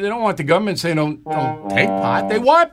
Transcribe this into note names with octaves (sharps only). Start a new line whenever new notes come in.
D#3
G2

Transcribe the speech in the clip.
don't want the government saying don't don't take pot. They want